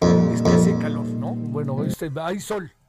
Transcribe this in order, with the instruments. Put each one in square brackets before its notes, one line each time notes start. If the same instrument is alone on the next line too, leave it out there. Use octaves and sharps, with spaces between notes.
[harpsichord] F2 [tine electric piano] A#2 G3 A#3 D#4
[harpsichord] F2
[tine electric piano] C3 F3 G#3 C4